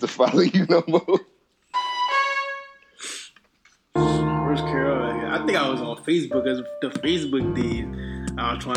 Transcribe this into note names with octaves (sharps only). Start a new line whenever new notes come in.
B5
C#5
D2 D#3 F4
D5
F#7
A1 G2 D#3 F3
C2 C3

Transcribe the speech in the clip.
to follow you no more. Shit, Where's Carol? I think I was on Facebook as the Facebook days. I was trying